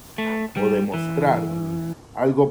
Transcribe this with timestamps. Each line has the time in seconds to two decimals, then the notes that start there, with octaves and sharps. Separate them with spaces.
0.18 A3
0.57 G3
0.94 E3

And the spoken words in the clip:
o demostrar, algo